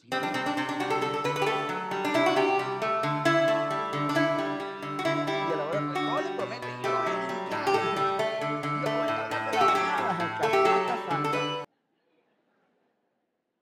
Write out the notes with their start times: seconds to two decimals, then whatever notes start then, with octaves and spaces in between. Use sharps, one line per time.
0.12 G3 C4
0.23 D4
0.34 C3 C4
0.46 D4
0.57 C3 C4
0.69 D4
0.80 G3 F#4
0.90 A4
1.01 D3 A4
1.14 A4
1.24 D3 B4
1.36 B4
1.42 G4
1.46 A3 A4
1.69 F#3
1.91 G3
2.05 D4
2.14 C3 E4
2.26 F#4
2.36 C3 G4
2.59 G3
2.82 A3
3.03 D3
3.25 D3 E4
3.48 A3
3.71 G3
3.93 D3
4.09 D4
4.15 D3 E4
4.38 G3
4.60 G3
4.82 D3
4.99 F#4
5.05 D3 E4
5.27 G3 E4
5.50 G3
5.72 D3
5.95 D3 F#4
6.17 G3
6.39 B2
6.62 B2
6.84 A3 G4
7.06 F#3
7.29 G3
7.51 A2
7.67 G4
7.74 A2 A4
7.96 G3
8.19 A3
8.41 D3
8.63 D3
8.86 A3
9.08 A2
9.31 A2
9.53 A3 A4
9.61 G4
9.68 F#4
9.75 F#3 G4
9.98 A2
10.20 A2
10.43 A3 A4
10.53 G4
10.65 F#3 A4
10.88 G3
11.11 D3
11.24 A4
11.33 D3 B4